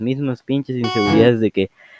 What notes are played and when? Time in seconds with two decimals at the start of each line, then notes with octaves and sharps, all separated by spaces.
0.84 F#4
1.05 G#2 C#3 E3